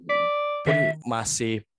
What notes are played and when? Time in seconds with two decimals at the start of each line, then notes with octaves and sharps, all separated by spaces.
0.09 D5 B6
0.67 D#3 E5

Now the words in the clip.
hmm. Pun masih